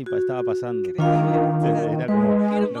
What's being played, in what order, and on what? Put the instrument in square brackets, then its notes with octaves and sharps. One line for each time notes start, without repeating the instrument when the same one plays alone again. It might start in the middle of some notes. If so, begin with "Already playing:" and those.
[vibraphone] F#4
[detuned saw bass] D#3 [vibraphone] D4 F4 F5
[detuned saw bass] G#3 [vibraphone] B4